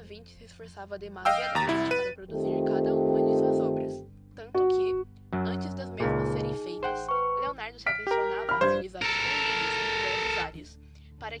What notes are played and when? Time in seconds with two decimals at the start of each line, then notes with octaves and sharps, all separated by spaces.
1.25 D#5 F5 G5 E6
1.55 D#2 A#5 A6
1.67 C2 E4
1.91 B4 D#7
2.30 D#3 A3 C4 F4 G4 A4
4.55 F#4
5.33 F#2 F#3
6.00 C#2 A#2 D#4 G#4
6.83 C5 F#5 G5
7.09 B4 C#6
7.86 F6 B6 D7
8.07 G4 A#4
8.49 B5 F6
8.61 G2 C5 G#6
9.02 A4 A#4